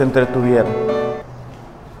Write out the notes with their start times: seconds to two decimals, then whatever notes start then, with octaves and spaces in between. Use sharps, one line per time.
0.20 B2
0.43 B2
0.66 A3
0.88 B2 D5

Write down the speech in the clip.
entretuvieran.